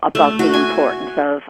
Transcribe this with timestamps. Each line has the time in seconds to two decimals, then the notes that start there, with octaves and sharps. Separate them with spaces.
0.15 A3
0.39 F#4
0.54 G#5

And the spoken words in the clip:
about the importance of,